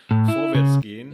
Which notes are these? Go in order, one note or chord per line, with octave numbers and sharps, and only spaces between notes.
A2
E4
C#3